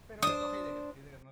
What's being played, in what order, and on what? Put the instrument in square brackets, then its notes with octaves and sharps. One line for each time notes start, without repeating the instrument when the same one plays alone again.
[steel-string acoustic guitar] D4 C5 [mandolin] D#6